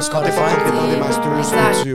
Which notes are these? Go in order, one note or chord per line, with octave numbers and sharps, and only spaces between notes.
G#3 G4
G4 A4
G#3
G#4 A#4
B2
G#3
A#3
D3
F#3 A4 B4